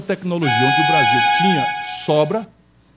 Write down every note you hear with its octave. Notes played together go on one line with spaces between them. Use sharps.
F#5 G#5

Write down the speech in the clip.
tecnologia onde o Brasil tinha sobra,